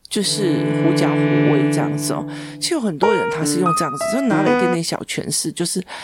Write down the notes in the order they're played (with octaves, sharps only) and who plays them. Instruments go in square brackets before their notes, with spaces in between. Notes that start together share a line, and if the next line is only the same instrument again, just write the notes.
[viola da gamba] D3 E3
[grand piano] A#4
D3
D#6
E5
D#3
B3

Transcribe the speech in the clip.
就是狐假虎威这样子哦，其实有很多人他是用这样子，就拿了一点点小权势，就是